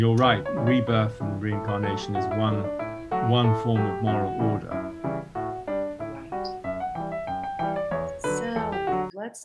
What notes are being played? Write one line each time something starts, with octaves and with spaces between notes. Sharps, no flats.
D2 B4
C#5
C#3 E3 G3
C#5
D2 B4
C#3 E3 G3
A2 A4
B4
F#3 A3 A4
G4
A2 F#4
E4
F#3 A3 D4
D4
A2 E4
F#3 A3 F#4
A2 A4
F#3 A3 G4
F#2 F#4
C#3 E3 G3
F#2 E4
C#3 E3 G3
A2 F#4
G3 D4
A2 E4
G3 F#4
F#2 E5
F#5
E3 G3 G5
E5
F#2 G5
G5
E3 G3 G5
D5
E2 C#5
D3 F#3 B4
E2 A4
G4
D3 F#3 F#4